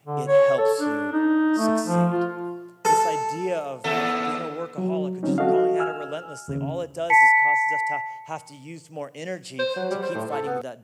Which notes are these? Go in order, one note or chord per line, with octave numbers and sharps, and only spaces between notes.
D3
C#5
A4
D4
D#4
A3
F3
F4
A4
D#2 A4 E5
F#3
D3 F#3 G3 C4 C#4 D#4
F#4 A4 D#5 F5
G#5 E6 F6
D#2 C#3
A5 B6 C#7
C5
F#3
G3
C5
A2
A4
B3